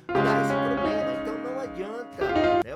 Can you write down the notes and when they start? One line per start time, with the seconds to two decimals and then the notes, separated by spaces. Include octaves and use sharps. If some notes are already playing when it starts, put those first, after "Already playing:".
0.09 F4
0.15 C#3 G#3 G4
0.50 C#4
0.77 C#4
0.85 D#4
2.21 G4
2.29 F4
2.36 D#4
2.44 F4